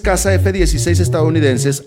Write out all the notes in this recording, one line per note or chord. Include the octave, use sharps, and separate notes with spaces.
A#1
F#2
G1
A#2
F#2
B2
B2
A2
C#3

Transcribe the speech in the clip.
caza F-16 estadounidenses